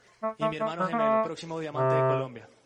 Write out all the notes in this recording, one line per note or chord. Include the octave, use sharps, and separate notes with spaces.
A3
A3
A3
F#3
A#3
A3
C3